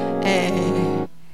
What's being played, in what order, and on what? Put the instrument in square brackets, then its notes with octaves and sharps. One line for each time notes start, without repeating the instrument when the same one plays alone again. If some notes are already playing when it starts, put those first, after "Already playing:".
Already playing: [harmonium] B2 F#3 A#3 C#4 G#4
G#2 D#3 F#3 C#4 F#4